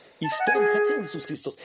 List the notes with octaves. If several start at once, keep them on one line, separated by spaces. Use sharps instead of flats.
A5
D#5
F#5
G#5
G#4